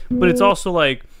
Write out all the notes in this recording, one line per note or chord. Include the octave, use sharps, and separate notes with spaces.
B3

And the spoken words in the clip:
but it's also like